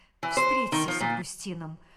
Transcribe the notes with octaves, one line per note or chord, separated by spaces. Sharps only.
E3
C5
D#3
F3
A#2